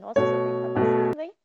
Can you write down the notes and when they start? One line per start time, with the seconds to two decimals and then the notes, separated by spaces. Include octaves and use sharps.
0.16 B2 A3 C#5
0.76 B2
0.82 A3